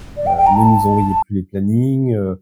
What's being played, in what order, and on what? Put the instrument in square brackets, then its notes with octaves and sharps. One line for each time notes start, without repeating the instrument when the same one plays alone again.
[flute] D5
G5
G5
A#5
A5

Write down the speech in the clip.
ne nous envoyez plus les plannings.